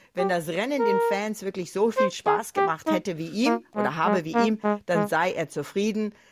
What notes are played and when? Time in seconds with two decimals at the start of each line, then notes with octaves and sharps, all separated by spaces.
0.19 G4
0.79 A#4
1.97 C5
2.26 G#4
2.57 G4
2.87 D#4
3.45 A#3
3.76 G#3
4.06 G#3
4.34 A#3
4.64 G#3
4.95 G#3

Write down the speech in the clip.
Wenn das Rennen den Fans wirklich so viel Spaß gemacht hätte wie ihm oder habe wie ihm, dann sei er zufrieden.